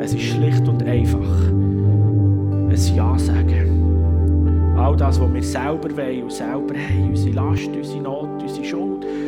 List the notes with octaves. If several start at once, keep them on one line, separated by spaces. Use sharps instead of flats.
A#2
B2
A#2
E2
E2
F2
G2
G#2
A2
G#2
G2
F2
E2
F#2
F#2
G2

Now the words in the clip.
Es ist schlicht und einfach ein Ja sagen. All das, was wir selber wollen und selber haben, unsere Last, unsere Not, unsere Schuld,